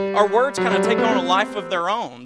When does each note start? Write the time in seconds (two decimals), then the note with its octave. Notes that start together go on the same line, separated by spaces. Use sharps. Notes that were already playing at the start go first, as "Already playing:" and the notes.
Already playing: G3
0.57 F#3
0.71 G3
0.84 A3
0.98 B3
1.11 C4